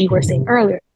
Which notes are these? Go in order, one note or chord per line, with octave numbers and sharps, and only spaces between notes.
G#2
C3
G2
C3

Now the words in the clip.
you were saying earlier.